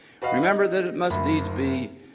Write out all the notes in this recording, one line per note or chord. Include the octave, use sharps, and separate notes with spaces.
F#4 B4 D#5 F5
D#4
F#1 D2 B5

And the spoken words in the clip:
Remember that it must needs be